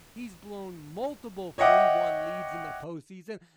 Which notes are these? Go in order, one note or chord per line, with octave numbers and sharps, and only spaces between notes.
C#5 D#5 E5 F#5 G5 D6